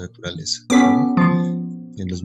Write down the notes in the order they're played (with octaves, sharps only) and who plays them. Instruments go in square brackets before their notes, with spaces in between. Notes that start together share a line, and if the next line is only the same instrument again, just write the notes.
[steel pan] B3 C#4 A4 [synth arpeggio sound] D6 B6
[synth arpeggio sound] F3